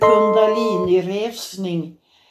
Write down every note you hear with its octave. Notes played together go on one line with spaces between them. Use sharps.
A4 D#5 C6